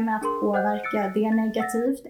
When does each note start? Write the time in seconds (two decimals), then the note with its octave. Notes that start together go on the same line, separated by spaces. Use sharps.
0.21 D4 G#4 A#4 C6
0.54 C5 D#5 F#5 F#6 G6
0.83 E6 F#6 A6 C#7 D7
1.32 A6
1.59 F#5 E6 A6 A#6